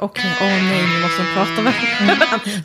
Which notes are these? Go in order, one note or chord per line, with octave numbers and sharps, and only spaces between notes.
B3
G#3
F#3
D#3
E3
G#3
A#3
B3
C#4
B3